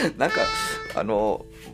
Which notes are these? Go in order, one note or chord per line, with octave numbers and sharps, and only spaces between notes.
A4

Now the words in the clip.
なんかあの